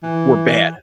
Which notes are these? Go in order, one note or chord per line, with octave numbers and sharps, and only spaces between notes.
E3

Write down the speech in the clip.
were bad.